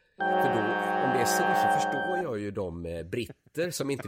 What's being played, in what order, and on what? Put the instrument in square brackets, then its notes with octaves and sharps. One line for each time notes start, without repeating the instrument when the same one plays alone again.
[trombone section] G#2 F#3 [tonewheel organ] G5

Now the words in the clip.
För då, om det är så, så förstår jag ju de eh, britter som inte